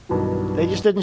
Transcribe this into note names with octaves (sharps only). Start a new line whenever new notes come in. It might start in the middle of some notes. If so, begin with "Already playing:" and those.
B1 G2 D#3 E3 F#3